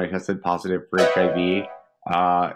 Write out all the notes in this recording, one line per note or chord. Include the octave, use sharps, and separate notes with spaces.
B4 C#5 D#5 E5 F#5 G5